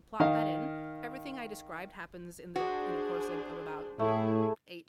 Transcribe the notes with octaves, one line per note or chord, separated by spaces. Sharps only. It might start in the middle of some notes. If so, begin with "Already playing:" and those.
D#3 D#5 F5
D4 F#4 G#4 C5
A2 A3 E4 G#4